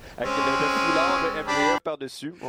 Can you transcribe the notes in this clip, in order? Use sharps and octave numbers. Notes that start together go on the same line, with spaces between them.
G#3 C4 C#4
D4 G4 B5